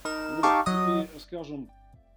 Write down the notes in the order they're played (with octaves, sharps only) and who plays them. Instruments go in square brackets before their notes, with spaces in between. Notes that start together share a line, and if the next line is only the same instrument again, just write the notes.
[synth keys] D#4 A#4 E7
D#4 G4 F5 A5 C#6 D6
F#3 D#5 D#6